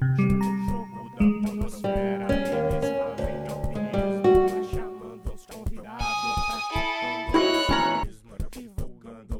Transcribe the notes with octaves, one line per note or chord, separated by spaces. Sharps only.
C3
G3
A#5
G#3
G3
C#4
D#2
C#4
D2
G#3
G3
F#4
G#5 D#6
E4 A4
E4 F#4 C#5 D#5 F#6
E2 C#4 A#5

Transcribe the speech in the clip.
No jogo da podosfera eles fazem alpinismo Vai chamando uns convidados, praticando o cinismo Divulgando